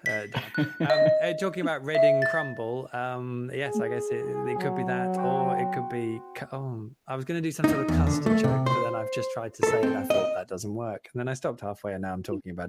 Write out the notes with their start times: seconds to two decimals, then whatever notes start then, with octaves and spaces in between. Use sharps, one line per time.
0.06 B6
0.54 F#6
0.90 D#5
1.95 E5
2.22 A6
3.65 G#4
4.57 F#3
5.15 C4 F#4 G5
7.64 D#4
7.88 E2
8.07 D3
8.26 A3
8.44 C3
8.66 C5
9.63 A4
9.83 C4
10.10 D#5